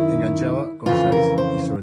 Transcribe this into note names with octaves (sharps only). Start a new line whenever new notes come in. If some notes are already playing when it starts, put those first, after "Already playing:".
Already playing: F#2 D#3 E4
F2 C#3 E3 F4
A#4
C5